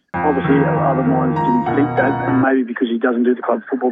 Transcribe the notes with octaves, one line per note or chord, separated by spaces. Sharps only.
F2
D#3 A#3
F2
D#3 A#3
C#2 A#5
B2 A#3 F#5
C#2 F#5
B2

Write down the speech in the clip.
obviously, other minds didn't think that, and maybe because he doesn't do the club football,